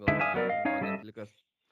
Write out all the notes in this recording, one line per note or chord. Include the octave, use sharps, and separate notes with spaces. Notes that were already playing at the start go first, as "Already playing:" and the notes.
D3 G#3 D#4 E4 E5
E5 F5 G#5 D#6
F#3 B3 A#4 D5
D#5 F5
C#4 D#4 C#5 F5
G3 C#4 A4 D#5 E5